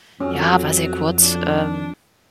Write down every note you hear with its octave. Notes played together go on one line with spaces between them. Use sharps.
F2 F#3 C#4
D4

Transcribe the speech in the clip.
ja, war sehr kurz. Ähm,